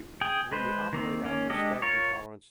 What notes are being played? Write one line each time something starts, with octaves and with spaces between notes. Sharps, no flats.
G#4 G5
G#3 B4 C5
D#3 A#3 C4
D#3 A#3 C#4
G#3 D4 G4 A4 D#5
F4 A#4 C#5